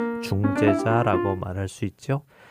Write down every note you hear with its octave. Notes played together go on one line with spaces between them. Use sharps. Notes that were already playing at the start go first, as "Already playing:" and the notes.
Already playing: A#3
C#4
D4
E4
G4
F4
F4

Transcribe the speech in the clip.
중재자라고 말할 수 있죠.